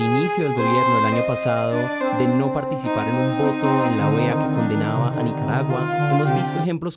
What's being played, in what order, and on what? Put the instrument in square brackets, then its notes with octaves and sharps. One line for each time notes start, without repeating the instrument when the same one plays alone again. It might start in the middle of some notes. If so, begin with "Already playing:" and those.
Already playing: [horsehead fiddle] G#4
[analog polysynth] C4 [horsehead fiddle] C5
[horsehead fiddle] D#5
[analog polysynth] D4 [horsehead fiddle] D5
[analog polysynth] C4 [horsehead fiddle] C5
[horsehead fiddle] D#4
[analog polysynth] C4
C4
C4
D3
D#3
[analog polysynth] F3 [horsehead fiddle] D4
[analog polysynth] D#3
[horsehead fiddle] D#4
[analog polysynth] C3
[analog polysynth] D3 [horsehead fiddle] D#4
[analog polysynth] C3
[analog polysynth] D#3 [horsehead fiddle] F4
[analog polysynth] D3
[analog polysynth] C3 [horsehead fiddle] G4